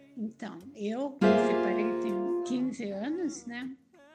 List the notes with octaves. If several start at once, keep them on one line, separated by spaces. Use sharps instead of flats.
A#3 F4 G4 G#4 C5 E5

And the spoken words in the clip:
Então, eu me separei tem 15 anos, né?